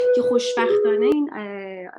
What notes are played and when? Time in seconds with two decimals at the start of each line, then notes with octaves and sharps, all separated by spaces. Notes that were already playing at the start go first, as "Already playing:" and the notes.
Already playing: B4
0.58 F#4
0.69 G#4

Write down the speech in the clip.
که خوشبختانه این